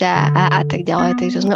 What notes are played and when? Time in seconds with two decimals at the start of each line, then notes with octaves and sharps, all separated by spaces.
0.16 D3
0.99 B3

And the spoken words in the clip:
a, a, a tak ďalej. Takže sme